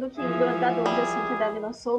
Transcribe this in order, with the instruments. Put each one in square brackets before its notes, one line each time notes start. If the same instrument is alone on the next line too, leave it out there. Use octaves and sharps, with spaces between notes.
[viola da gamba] E3 F3 [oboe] G#4 [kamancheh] E5 G#5
[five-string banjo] G3 [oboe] G#4